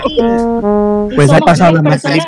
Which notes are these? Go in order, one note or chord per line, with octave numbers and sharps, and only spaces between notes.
A#3
G#3